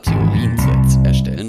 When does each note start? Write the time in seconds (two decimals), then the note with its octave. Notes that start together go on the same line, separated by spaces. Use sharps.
0.07 G#1 F2 G#2 E3
0.32 A#2
0.58 C2